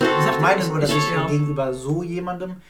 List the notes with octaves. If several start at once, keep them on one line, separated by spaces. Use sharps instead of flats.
C4 F#4 A4
A4 C#5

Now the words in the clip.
Ich sag Ich meine nur, dass ich- ich, ja. gegenüber so jemandem